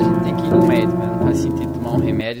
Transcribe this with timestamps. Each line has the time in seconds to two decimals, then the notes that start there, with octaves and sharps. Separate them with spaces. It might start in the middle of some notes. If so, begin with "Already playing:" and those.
Already playing: B1 A2 F3
0.51 B1 A2 F3
1.21 F2 C#3 E3
1.90 F2 C#3 E3